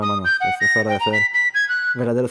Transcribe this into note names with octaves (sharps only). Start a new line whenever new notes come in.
D#6
G6
F#5
A#6
G5
A#5
B6
B6
G#6
F#6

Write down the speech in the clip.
hermanos, es, es hora de ser verdaderos